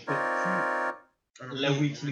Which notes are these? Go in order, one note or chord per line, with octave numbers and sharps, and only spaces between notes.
C4 D#4 F4 A#4 C#5 D5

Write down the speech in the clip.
J'écoute plus. un Le moment weekly.